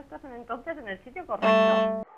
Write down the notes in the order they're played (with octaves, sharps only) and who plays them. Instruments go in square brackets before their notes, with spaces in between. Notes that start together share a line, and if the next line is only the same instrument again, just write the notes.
[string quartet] G3 A3